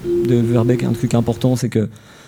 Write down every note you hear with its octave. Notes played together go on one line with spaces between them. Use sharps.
F4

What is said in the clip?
de Verbeek un truc important, c'est que